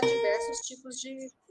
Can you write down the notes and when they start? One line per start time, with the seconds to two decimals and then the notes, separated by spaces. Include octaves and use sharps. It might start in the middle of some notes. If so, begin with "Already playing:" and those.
0.02 A#4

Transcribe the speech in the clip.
diversos tipos de,